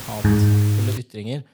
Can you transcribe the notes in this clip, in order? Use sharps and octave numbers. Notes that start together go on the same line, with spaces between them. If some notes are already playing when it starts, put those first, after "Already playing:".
G#2